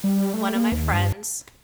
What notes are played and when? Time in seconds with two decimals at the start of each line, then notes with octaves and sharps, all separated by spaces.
0.04 G3
0.34 A3
0.55 A#3
0.72 D#2
0.93 G2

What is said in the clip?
one of my friends